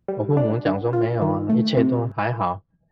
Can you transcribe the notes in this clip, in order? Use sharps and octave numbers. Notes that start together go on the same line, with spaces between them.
G3
D4
D3
F4
D#3
A3
C3